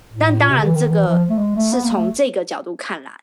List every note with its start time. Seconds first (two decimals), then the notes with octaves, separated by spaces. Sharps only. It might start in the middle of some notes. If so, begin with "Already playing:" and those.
0.10 A2
0.42 A#2
0.50 C3
0.58 D3
0.66 E3
0.75 D#3
0.90 E3
1.07 F3
1.29 A3
1.38 G#3
1.55 A3
1.72 B3
1.84 A#3
1.96 A3